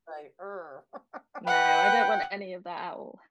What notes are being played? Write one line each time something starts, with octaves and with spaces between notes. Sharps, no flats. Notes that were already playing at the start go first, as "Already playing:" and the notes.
B4 F#5 G5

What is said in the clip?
to. no, I don't want any of that at all.